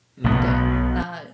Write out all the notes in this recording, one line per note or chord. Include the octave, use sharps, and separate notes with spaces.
B1 B2 F3 B3